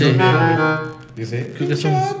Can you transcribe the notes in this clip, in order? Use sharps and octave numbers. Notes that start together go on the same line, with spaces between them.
F#3
D#3
E3
D#3